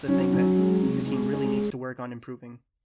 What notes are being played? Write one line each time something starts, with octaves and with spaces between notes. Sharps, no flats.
F#3 C#4
F#3 C#4
G#3
C3
G#3
G#3